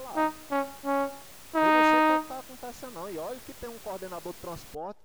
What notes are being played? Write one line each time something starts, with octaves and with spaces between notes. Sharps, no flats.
D#4
C#4
C#4
D#4